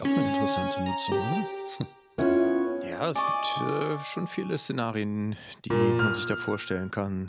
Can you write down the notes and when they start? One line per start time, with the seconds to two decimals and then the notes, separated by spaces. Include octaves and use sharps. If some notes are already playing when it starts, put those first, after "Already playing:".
0.05 C#4
0.86 A#5
1.12 G4
2.18 B3 C#4 E4 F4
3.15 D5 D#5 G#5 C#6
5.70 A#2
5.99 F6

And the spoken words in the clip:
auch eine interessante Nutzung, oder? Ja, es gibt äh, schon viele Szenarien, die man sich da vorstellen kann,